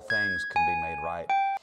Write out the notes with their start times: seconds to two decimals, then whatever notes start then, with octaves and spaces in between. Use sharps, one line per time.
0.10 G#6
0.56 G#5
1.30 G5